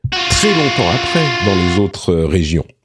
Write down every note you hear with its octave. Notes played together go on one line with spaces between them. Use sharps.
F4 F#4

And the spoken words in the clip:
très longtemps après dans les autres euh, régions.